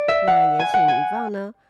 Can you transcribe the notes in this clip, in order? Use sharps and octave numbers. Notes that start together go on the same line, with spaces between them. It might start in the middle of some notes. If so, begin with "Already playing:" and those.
Already playing: D5
E5
F#5
G#5
F#5
G#5